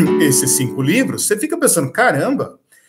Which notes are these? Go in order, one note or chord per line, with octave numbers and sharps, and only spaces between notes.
G3 A3 D4 F#4 G#4 A4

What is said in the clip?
esses cinco livros, você fica pensando, caramba,